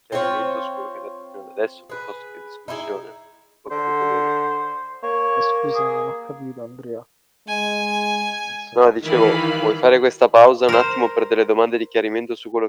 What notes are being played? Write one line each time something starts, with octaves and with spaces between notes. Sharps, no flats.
C4 F4 C5 C#5
G#4 B4
D#4 E4 G4 G#4
D3 C5
A#3 C#5
G#4
G#3 G#5
D#3 E3 G3 E4 F5 B5
A#4 C5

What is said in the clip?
chiarimento su quello che hai detto fino ad adesso, piuttosto che discussione? Ho capito bene. Eh, scusa, non ho capito, Andrea. So. No, dicevo, vuoi fare questa pausa un attimo per delle domande di chiarimento su quello